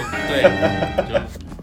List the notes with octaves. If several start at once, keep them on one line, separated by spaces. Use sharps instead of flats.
G2 G#3 D#4 G4 E5 G5 A#6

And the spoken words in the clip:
对，就